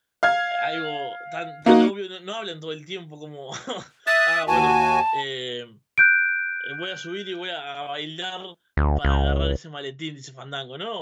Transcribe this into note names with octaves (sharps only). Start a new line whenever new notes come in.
F5 F6 G#6
A#3 D#4 F#4
E5 D#6 F#6 A6
D#2 F#4 G#5 A5
F#6 G6 D7
D2
C#2